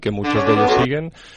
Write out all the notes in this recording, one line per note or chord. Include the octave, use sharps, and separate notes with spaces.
D3 D4
C#4
D3 D4
B3
C#3 F#3 A3